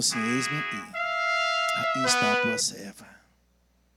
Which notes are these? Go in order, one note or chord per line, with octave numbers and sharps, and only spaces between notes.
E4 F#4 G#4
E5 F5
B3 B4